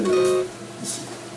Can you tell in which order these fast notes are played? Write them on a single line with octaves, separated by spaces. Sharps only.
F#4 E5 D#5 C5